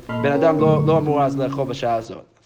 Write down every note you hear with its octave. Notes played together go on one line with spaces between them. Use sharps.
A#2 A4 D#5 B5 C6 F6
C#4 A#4 C#5 G5
F#2 A#2 D3 A3 C#6
C#3